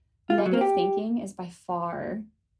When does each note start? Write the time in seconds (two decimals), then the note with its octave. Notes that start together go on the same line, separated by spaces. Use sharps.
0.30 F4
0.38 G3
0.46 F#3
0.53 A#3
0.61 G4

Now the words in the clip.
Negative thinking is by far